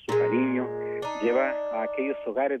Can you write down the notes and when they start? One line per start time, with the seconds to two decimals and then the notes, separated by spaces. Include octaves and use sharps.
0.09 A#2 G#3
1.02 D4 D#4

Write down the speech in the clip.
su cariño, lleva a aquellos hogares